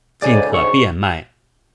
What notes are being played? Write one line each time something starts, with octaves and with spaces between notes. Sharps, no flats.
D2 G#2 C#3 D5 G#5
C#6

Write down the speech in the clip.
尽可变卖，